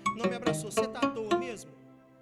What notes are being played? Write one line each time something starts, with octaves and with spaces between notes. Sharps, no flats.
C#6
F#3
D#3
A3
C#4
F4